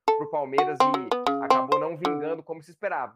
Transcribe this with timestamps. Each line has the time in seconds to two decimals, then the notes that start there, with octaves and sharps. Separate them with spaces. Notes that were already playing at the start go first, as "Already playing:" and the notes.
0.08 A4
0.58 F#4
0.80 C4
0.94 F#3
1.11 B3
1.27 C#3
1.50 C4
1.72 C5
2.05 D3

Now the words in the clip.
para o Palmeiras e acabou não vingando como se esperava.